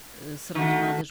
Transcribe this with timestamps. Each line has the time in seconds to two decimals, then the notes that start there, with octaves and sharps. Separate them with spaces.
0.55 D#3
0.58 F#4
0.61 A3